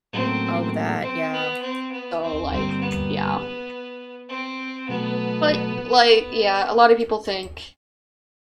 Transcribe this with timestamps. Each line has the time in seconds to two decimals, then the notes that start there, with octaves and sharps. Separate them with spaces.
0.13 A2 F#3 A#3 C4 C#4
1.03 C4
1.32 B3
1.62 C4
1.91 B3
2.22 C4
2.52 G2 D3 G3 A#3 C4
2.81 B3
4.29 C4
4.88 B2 F#3 A3 B3
6.08 B3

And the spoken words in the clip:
Oh, that, yeah. So like, yeah. But like, yeah, a lot of people think